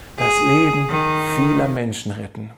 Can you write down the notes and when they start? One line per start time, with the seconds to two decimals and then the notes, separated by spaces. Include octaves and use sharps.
0.19 G#4
0.89 D#3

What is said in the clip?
das Leben vieler Menschen retten.